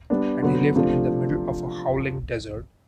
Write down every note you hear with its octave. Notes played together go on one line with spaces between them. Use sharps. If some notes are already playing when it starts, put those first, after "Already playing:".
G3 B3 D4
D3 F#3 B3
C3 F3 A3 D4